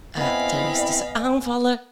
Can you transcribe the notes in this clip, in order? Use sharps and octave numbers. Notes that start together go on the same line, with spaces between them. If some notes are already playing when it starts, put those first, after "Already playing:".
B3 C4 E4 B4 D#5 F5 G#5 B5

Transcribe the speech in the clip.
eh, terroristische aanvallen